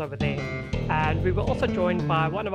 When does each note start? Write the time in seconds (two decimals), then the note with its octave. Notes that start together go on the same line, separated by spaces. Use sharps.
0.20 C#2
0.38 C3
0.73 D#1
1.03 F#1
1.47 D#1
1.68 A3
1.99 D3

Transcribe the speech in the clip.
over there, and we were also joined by one of